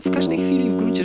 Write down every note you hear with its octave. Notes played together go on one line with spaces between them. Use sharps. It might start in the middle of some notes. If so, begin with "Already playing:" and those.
F#2
F#2
E2
F#2